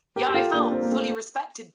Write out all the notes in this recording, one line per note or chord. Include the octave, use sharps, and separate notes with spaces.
G4 A#4
G4
F4 A4
A#3 D4
C4
A#3
A3 C4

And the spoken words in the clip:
Yeah, I felt fully respected